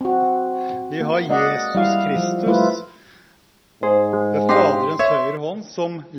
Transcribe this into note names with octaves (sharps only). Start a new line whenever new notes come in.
C4 F#4
A#3
G#3 D5 D#5 F#5
G3 E4 F5
F3
G3 A3 E4 F4 B4
G#2 G#4 C5
G#3
D4 G4 D#5 F5 C6
C#5 E5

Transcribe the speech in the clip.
Vi har Jesus Kristus ved Faderens høyre hånd, som